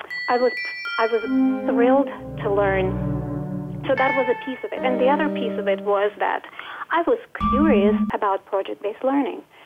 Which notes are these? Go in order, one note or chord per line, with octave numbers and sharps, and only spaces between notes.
B6
D7
F6
G#3 C4
B1 D3 F#3
A4
G3 D#4
G#3 A3 D6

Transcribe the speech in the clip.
I was, I was thrilled to learn so that was a piece of it. And the other piece of it was that I was curious about project based learning.